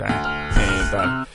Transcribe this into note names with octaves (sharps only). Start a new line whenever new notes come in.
D2
F6
D2 F#6
F6
F#6
E6
C3 F6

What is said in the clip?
Ah, eh, tal.